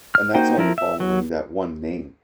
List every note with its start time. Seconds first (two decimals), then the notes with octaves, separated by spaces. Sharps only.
0.15 F6
0.35 A#3 D#4 F#4 C5 G5
0.57 F3 E4 A#4
0.78 E5
1.00 F#3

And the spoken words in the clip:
And that's only following that one name.